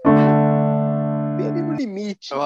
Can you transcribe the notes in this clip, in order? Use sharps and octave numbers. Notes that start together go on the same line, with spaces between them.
D3 A3 D4